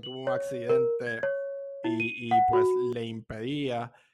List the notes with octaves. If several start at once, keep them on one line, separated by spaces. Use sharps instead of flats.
F#7
C#5
A#4
G#6
C#5
E4
D#7
F#5
F#4